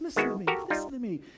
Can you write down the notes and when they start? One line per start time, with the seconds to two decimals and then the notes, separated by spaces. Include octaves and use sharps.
0.16 D#3 G#3 B3 E4 F#4
0.47 F#4 G4 A4 A#4
0.70 G3 D#4 F4